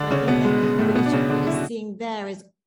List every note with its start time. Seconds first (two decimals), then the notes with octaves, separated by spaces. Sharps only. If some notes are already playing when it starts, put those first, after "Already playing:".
Already playing: D3 D4
0.11 C#3 C#4
0.28 B2 B3
0.45 G#3
0.62 G#3
0.78 A2 A3
0.95 B2 B3
1.06 D4
1.12 C#3 C#4
1.29 D3 D4
1.47 E4
1.54 F#4